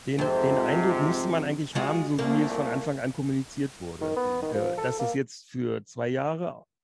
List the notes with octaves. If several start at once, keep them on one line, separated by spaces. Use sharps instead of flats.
F2 G#2 C3 C5
G#3 F4 F#4
C2 A#2 A3 A#3
D#3
B3
D#3
F3
A4
A#3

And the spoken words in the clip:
Den, den Eindruck musste man eigentlich haben, so wie es von Anfang an kommuniziert wurde. Mhm. Äh, dass das jetzt für zwei Jahre